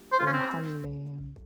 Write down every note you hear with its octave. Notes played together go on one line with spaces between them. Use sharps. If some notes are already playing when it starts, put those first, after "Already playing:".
C5
F4
C#4
C4